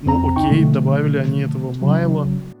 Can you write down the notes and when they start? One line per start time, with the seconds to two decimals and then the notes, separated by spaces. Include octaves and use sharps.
0.06 F2 C4 A#5
0.36 C#2 D#4 G5 C#6
0.50 B2 D3 F3 A3
1.82 C#3 F#3